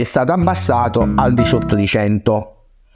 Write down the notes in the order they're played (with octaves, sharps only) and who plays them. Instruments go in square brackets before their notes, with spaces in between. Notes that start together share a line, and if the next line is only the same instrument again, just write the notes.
[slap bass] F#2
[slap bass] C2 [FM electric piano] G#2
[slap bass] C2 E3 A#3 [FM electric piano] E4 E5